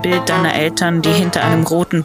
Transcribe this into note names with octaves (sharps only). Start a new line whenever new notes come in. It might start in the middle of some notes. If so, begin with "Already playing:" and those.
Already playing: A2
C4
F#3
G#2 G#3
G2
A#2 A3
C3